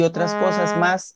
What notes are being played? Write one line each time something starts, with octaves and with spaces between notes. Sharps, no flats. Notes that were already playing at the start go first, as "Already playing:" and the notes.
G#3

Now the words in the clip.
otras cosas más